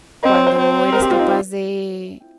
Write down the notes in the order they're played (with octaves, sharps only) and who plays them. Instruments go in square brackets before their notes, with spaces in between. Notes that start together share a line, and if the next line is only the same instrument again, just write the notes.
[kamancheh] C4 [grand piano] D#5
[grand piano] C#5
C5
[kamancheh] C4
[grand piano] A#4
G4
F4
D#4